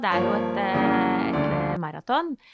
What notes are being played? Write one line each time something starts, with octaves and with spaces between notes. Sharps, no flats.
G2 F3 A#3 C#5
F2 C#3 E3 G3 A#3
D2 D3 G3 D5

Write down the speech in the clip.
Det er jo et, et maraton,